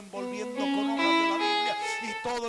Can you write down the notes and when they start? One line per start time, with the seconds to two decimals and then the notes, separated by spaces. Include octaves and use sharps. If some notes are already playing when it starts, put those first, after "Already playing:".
0.14 B3
0.55 C#4
0.97 E4
1.38 G#4
1.80 A4